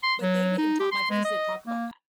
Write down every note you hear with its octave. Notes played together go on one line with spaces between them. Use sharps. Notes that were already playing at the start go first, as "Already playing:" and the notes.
C6
F#3
D#4
G4
C6
G#3
D#5
A#3